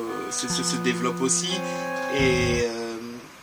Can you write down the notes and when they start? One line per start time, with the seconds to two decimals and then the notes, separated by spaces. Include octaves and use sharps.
0.06 B3
0.50 F3
1.50 C4 C#5 G#5
2.19 G#1 D#2 A2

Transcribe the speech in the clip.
se, se, développe aussi et euh,